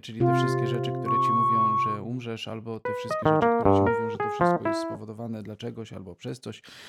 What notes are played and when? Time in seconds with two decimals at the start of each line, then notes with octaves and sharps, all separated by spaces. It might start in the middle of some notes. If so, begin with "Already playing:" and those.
0.20 C3 F4
1.07 C#6
2.85 B4
3.11 D#5
3.25 D#3
3.42 A#3
3.65 G2
3.87 A#4
4.20 G#4
4.41 F3
4.65 E4